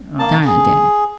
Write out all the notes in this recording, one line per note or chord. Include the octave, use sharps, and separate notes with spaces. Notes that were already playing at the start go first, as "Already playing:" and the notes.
A#3 A5
G#4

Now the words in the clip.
当然对。